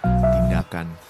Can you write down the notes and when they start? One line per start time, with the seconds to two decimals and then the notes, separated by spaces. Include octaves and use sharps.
0.04 B1 B2 F#3 F5
0.23 E5
0.42 B2 F#3